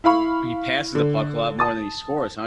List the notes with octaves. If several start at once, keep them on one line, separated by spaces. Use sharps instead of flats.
E4 F5 B5 C#6
D3
A5 D#6 A6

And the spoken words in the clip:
he passes the puck a lot more than he scores. Huh?